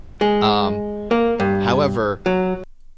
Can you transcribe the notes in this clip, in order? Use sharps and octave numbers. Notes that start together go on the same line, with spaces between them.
G#3
A#3
G2
F#3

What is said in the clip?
Um however